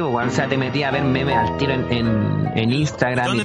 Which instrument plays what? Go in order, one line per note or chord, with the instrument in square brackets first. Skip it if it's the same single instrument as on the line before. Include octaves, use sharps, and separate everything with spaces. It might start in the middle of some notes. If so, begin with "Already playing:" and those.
[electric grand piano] G#2 C3 A#3
[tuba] E2 [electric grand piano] D5 F#5 G#5
[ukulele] C#5 E5 A#5
[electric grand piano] A#4
[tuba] B1 [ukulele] D4 B4 C#5
[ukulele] D#5 F#5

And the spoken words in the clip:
O sea, te metí a ver memes al tiro en, en, en Instagram ¿Dónde y